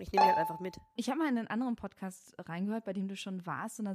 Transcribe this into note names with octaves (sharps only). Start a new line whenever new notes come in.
G#5 A5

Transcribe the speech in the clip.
Ich nehme die halt einfach mit. Ich habe mal in einen anderen Podcast reingehört, bei dem du schon warst, und da